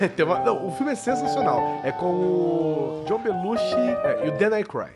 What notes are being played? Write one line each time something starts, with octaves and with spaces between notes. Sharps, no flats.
C3
G5
D3 F#5
G5
F#5
A5
D#3
G5
F#5
F#3 D#5
D#5
D5
A2 D5
C5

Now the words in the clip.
Uma- não, o filme é sensacional. É com o John Belushi é, e o Dan Aykroyd.